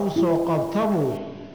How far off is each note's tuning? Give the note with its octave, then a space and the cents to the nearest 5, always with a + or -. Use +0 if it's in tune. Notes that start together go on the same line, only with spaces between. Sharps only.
E4 +40